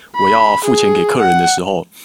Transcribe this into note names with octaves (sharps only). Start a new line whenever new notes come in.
B5
G#4
F#5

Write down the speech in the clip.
我要付钱给客人的时候，